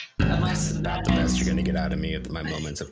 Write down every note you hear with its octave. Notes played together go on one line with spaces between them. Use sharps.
G#1 F#2
B1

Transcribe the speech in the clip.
That's about the best you're going to get out of me at my moments of